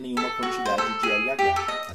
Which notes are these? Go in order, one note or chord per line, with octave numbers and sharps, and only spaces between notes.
A4
F#4
C5
A4
G#4
G4
A4
D#5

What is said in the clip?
nenhuma quantidade de LH. Tá